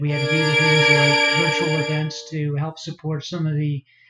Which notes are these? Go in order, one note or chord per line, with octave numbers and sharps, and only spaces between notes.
D4 A#4 G#6 D7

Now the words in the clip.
We had to do the things like virtual events to help support some of the